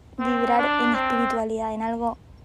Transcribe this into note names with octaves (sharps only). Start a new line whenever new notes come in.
C4
D4
C4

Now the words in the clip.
vibrar en espiritualidad, en algo